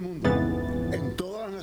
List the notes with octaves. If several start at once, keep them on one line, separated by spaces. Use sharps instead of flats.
F2 G#2 C#3 E3 B3 A6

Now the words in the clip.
mundo, en todas las